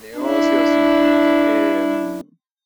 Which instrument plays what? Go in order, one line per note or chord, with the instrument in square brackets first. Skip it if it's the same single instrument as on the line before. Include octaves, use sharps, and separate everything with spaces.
[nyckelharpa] D4 E4